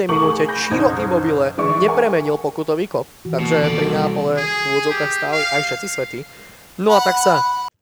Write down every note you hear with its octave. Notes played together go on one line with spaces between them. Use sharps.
C2 A3 A#4 C#6 D6 F#7
G#4
B5 G6 A#6
F#1 B1 D#4 C5 G#6
E3 G#3 D5 E5 C#6
A#4 F#5 G#5
D#3 E3 F#4
B2 A#3
F2 C3 D#3 A4 D5
C2 F#4
G#4
G4
F5
F#5 B5